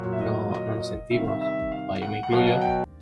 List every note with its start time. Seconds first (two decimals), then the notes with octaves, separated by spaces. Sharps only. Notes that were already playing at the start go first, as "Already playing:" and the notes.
Already playing: A#2 F#3
0.12 E5
0.21 D#5
0.51 D#5
0.81 D#5
1.11 C3 D#3 G3 E5
1.19 F5
1.28 E5
1.41 E5
1.72 F5
2.02 F#5
2.23 F#5
2.32 B2 F#3 F5
2.47 F#5
2.61 G5